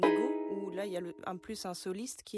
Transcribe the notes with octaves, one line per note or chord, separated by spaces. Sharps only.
D#4 E4 G#4 B4 B5